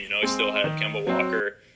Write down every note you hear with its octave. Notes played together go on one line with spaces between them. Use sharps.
G#3 C4
D#3
F#3 C4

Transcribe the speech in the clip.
You know, he still had Kemba Walker,